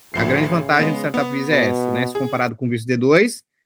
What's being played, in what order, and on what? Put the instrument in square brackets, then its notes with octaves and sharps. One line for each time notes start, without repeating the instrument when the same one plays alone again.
[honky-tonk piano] A1 F3 C7 [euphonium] D2
[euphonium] C#3
[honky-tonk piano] G#3 B3
B3
[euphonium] B2
[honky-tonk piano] G#4